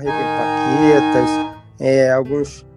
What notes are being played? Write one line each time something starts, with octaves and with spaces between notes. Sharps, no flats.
D#3 D#4 G#5